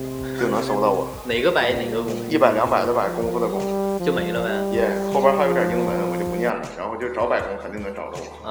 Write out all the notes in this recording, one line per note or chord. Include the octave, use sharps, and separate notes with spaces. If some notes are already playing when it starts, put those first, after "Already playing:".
Already playing: C3
A#2
F3
G3
F3
G3
F3